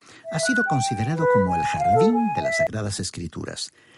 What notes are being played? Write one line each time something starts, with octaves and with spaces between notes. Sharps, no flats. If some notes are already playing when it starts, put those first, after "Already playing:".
E5
F#6
G5
B4
G#5
F5
A4
G#5
E5